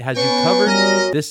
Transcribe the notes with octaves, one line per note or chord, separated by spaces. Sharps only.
B3 C#4 D4 B4 C#5 G5 C#6
F#2 G3 A#4 D#5